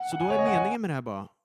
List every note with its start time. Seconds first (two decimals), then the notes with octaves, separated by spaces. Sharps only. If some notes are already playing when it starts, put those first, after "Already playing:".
Already playing: F#5
0.12 F#5
0.21 G#5
0.30 C#5
0.38 D#5
0.47 F#5
0.55 G#5